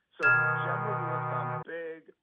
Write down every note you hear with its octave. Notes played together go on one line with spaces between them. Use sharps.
B2 D#3 F6 G#6 E7